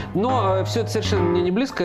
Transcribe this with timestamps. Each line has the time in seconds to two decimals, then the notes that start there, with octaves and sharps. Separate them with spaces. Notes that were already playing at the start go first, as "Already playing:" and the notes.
Already playing: G2
0.29 G#2
1.04 F#2
1.16 G2